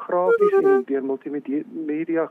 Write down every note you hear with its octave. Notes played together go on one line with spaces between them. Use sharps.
A#4
G#4
G4
G4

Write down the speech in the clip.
grafies en deur multimedia